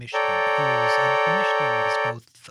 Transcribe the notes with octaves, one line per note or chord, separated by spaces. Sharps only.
A4 C#5 D5 G5 A#5